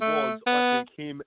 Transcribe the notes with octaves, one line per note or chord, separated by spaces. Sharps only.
A3
B3